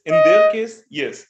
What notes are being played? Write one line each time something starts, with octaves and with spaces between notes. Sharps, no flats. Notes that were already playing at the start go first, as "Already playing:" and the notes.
D#5